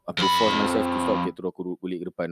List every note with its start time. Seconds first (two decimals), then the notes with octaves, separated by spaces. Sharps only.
0.18 F2 B5